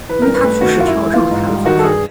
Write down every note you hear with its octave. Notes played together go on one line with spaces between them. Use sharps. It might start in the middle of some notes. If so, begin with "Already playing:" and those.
E3 B4
G2 A#4
B4
A3
D#3 F#4
F#2 F4
E4
G#3
E3 F4
G#2
G3
D#3 F#4
A4
G2 G#4